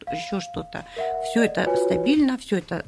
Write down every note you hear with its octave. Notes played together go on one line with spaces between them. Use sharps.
F5
A#4 E5 F#5
D5 D#5
F4 F#4 B4 C#5 G#5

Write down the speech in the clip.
еще что-то. Все это стабильно, все это